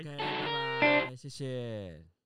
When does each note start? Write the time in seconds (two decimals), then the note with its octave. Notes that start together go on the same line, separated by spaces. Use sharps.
0.20 D#4 F#4 A4
0.46 A#4
0.82 D4 E4 G4 C5